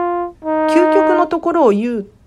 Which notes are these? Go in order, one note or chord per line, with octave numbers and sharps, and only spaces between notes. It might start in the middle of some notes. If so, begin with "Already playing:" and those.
Already playing: F4
D#4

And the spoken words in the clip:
究極のところを言う